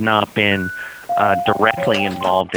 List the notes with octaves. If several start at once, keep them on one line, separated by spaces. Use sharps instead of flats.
F#6
F5
G5
C#5
G5
C6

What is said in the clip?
not been uh, directly involved